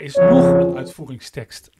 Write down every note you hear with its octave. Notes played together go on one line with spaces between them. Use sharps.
F2 C#3 F3 C#5